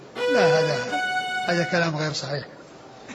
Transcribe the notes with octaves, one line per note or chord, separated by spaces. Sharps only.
B4
F#5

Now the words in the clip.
لا هذا هذا كلام غير صحيح.